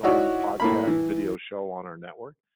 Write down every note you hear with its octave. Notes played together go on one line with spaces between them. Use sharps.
D#4 E4 F#4 C#5 D5
A2 A#3 B5
E3